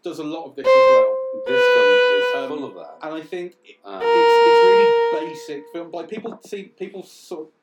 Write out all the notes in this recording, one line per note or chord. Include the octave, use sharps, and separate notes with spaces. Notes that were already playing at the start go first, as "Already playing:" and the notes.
C5
B4
A#4